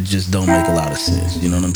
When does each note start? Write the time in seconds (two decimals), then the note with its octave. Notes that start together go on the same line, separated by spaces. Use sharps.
0.48 E4 G5 A#5
1.07 F2
1.35 E2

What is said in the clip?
just don't make a lot of sense. You know what I'm